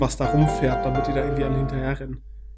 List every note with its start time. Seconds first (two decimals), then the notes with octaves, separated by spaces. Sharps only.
0.24 A2 F5
0.41 G5
0.48 G3 F5
0.71 G3 F5
0.95 A2 F5
1.18 D3
1.41 A3
1.64 A3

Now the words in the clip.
was da rumfährt, damit die da irgendwie alle hinterher rennen.